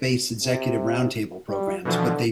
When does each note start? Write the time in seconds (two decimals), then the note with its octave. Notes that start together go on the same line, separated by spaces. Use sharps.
0.43 C3
1.49 G3
1.85 B2 D3 E3 F3